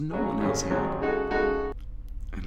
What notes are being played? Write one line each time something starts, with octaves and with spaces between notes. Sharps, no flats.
C#3 F#3 C#4 G#4
D#2 C#3 E3 A3 C#4
A1 G#2 D#3 F#3 C4
C#3 G#3 D#4 F#4 A4
C#3 G#3 D#4 F#4 A4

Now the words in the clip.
no one else had. At